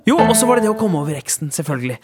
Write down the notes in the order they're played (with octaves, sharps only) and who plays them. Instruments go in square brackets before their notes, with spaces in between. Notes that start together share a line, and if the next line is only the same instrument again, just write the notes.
[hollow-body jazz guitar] E2 A3 A4